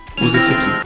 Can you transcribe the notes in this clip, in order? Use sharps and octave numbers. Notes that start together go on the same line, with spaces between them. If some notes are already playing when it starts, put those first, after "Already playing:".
E3 C#4 F7
C4 E4 F6 A#6
A3 C4
G#3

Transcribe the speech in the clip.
usa esse aqui.